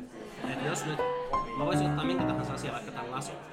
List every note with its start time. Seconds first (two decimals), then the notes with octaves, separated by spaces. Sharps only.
0.99 B4
1.33 C6
1.59 D4
1.73 D2
2.03 C4
2.19 B1